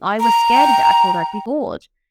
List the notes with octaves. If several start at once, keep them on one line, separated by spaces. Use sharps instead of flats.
A#5
G5